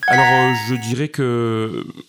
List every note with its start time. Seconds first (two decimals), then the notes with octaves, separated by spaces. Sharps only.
0.03 G#6
0.08 F#5
0.13 B6
0.18 A#5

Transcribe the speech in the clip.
Alors, je dirais que.